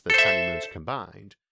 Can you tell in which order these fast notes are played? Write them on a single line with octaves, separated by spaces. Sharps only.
A4 C5 E5